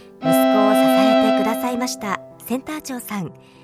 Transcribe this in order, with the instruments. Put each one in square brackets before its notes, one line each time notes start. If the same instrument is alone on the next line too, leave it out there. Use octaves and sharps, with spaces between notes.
[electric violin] C4 E5